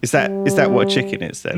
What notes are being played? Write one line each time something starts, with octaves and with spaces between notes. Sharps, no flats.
G3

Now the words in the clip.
Is that is that what a chicken is then?